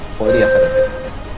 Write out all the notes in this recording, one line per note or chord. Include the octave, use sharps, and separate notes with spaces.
C5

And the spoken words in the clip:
podría ser exceso.